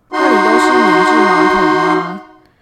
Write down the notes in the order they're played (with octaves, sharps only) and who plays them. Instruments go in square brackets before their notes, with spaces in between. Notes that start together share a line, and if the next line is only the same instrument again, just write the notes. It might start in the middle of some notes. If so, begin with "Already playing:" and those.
[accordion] D#4 F#4 C6